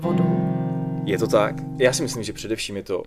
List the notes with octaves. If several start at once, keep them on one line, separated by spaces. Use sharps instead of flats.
C3 D#3 F3 G3